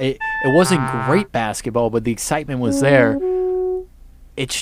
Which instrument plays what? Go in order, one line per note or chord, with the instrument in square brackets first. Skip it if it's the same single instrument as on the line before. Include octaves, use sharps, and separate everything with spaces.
[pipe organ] A5
C3
[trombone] C#4
F#4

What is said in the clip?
it it wasn't great basketball, but the excitement was there. It's